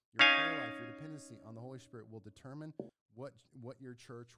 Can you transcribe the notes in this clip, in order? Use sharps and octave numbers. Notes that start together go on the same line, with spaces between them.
C#4 D#4 F5 G#5